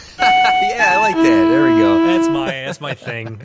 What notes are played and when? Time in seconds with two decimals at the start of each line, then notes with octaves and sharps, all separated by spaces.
0.19 F#5
0.80 A5
1.15 E4